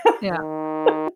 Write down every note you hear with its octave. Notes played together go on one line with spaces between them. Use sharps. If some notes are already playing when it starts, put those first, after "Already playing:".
D#3